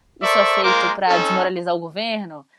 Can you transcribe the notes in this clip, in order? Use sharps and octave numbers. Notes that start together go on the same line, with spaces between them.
A4 A#4 C5 D5 E5 C#6
G#3 A#3 F4 A#4 C5 D6
C4 C#4 D#4 A4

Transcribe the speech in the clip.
isso é feito para desmoralizar o governo?